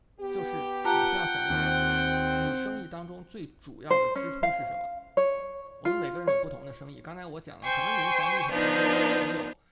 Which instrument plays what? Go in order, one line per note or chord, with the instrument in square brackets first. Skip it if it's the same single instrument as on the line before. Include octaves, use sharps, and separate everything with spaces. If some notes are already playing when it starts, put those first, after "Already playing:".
[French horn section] B3 G4
[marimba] F4 A5 A#5 [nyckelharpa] F#5 G5
[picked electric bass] D#2 [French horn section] C4
[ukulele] C5
C#4
F5
C#5
F4
C#5
[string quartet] C5 G5 G#5 C#6
F3 B3 D4 D#4